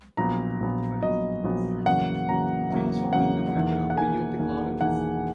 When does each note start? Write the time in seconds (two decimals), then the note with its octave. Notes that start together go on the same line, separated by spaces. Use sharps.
0.17 A#1 A#2 F#3 B3 A#5
0.60 A#1 A#2 F#3 B3
1.02 A#1 A#2 F#3 B3 D#5
1.44 A#1 A#2 F#3 B3
1.86 E2 C#3 F#3 A#3 F#5
2.28 E2 C#3 F#3 A#3 A#5
2.70 E2 C#3 F#3 A#3
3.13 E2 C#3 F#3 A#3 F#5
3.55 E1 E2 D#3 A#3
3.90 F#5
3.97 E1 E2 D#3 A#3 G#5
4.39 E1 E2 D#3 A#3
4.81 E1 E2 D#3 A#3 F#5